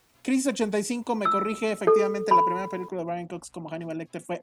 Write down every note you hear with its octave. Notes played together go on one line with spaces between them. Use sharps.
E6
A4
B5